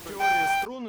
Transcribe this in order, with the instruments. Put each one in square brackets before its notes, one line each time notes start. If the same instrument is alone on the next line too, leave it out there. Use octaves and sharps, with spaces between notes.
[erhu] G5